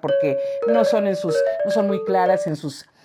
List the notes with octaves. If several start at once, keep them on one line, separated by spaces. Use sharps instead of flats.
C#5
A#4
D5
C#5
D5
A#4
C#5
E5
D5
D5
A4
A#4
D5